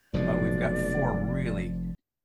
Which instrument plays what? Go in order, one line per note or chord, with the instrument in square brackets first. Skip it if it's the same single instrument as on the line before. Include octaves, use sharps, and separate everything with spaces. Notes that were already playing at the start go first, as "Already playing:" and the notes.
[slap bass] F1 F3 G#3 [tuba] B1 [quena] D5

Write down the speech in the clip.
but we've got four really